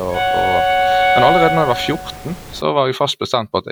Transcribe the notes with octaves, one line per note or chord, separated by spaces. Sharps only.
C#5 F#5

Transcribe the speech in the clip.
Og, og, men allerede når jeg var 14, så var jeg fast bestemt på at